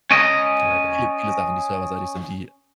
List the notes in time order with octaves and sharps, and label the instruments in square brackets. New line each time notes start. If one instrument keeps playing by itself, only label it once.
[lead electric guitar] C#4 D#5